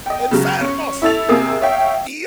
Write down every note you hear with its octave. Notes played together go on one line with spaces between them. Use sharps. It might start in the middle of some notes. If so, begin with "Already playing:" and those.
D#5 G5
C#3 F#3
C#4 C#6
E4 A4 E6 A6 F7
C3 A#3 G#4 D#6 E6
C#5 E5 F5 G5